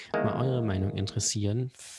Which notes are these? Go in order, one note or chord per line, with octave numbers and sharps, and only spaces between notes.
E2 D#3 G#3 A#3